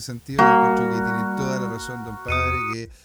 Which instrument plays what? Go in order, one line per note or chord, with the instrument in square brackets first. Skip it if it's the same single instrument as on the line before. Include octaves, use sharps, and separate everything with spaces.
[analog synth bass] G3 [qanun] A#3 [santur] F#4 [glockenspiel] A#5 F6
[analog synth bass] E2 [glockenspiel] D#6 C#7 D#7